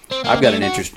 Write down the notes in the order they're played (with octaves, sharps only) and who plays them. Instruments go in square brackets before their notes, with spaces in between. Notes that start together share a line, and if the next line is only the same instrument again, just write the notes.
[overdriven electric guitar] C4
A#3
A3
F#4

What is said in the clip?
I've got an interest.